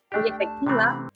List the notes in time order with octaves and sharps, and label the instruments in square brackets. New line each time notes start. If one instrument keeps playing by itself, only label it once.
[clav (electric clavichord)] A3 D4 G4 [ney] G5
[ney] G5
A5
[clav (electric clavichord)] C3 E3 A3 C4 [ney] B5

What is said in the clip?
efectiva